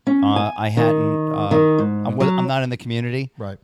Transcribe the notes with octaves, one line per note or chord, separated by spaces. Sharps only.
C#4
G#5
D#3
D#3
G#2
F#3